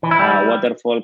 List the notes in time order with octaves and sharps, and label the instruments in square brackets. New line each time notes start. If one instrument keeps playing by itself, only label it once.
[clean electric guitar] E3
E4
G3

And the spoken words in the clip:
waterfall